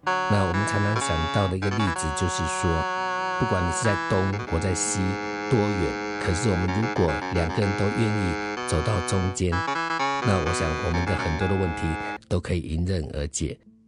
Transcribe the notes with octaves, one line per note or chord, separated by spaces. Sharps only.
F#3
E3
B2
C#3
G#2
B2
C#3
E3
F#3
E3
G#2
B2
G#2
F#2
G#2
F#2
G#2
F#2
G#2
F#2
G#2
B2
E3
C#3
E3
E3
C#3
B2
B2
F#2
G#2
F#2
G#2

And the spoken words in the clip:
那我们常常想到的一个例子就是说，不管你是在东，我在西，多远，可是我们如果两个人都愿意走到中间，那我想我们的很多的问题都可以迎刃而解。